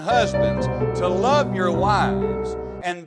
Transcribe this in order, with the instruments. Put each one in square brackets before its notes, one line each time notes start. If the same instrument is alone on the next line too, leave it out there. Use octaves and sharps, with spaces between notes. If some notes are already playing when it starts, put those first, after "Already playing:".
[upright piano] C2 D5
C2 D5
B2 C5
B2 A4
G3
B2
G3
C2
G3
A4